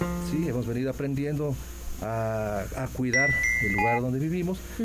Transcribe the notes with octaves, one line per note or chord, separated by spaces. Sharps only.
F3
B6
C7
G#5